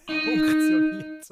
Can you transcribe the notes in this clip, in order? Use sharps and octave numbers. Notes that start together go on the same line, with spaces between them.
D#4 D#5